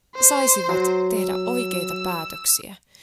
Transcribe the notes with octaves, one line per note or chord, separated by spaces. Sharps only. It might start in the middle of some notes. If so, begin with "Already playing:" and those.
C5
F#3
E6